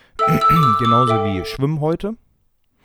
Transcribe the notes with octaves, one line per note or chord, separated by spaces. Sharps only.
A4 E5 G5 E6
E6
D6
E6
D6
A4 E5 G5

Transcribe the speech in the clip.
Genauso wie Schwimmhäute.